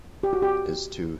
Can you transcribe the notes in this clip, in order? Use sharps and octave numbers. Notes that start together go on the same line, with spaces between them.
G4
F#4
G4